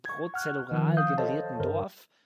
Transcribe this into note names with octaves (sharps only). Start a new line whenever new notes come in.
C#6 G#6
F#5 F6 F#6
D#3 F3
F5 D#6 G6
A4 C5 C#5 D#5 A5
G2 D3 A#4 C5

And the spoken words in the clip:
prozedural generierten Dorf,